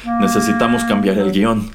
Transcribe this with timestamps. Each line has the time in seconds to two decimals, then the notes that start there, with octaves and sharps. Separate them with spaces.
0.03 A#3
1.16 F#3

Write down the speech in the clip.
necesitamos cambiar el guion.